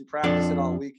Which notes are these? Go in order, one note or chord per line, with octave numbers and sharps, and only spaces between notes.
F2 F3 D4 A4 D5